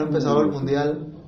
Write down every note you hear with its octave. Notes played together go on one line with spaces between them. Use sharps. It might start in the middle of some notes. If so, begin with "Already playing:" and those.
D3
C3
A#2
A2
G2
F2